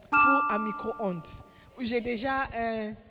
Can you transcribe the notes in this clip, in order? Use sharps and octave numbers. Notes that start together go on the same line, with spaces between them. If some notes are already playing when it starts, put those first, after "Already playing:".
D4 A5 D6 F6 E7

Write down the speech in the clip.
four à micro-ondes où j'ai déjà un,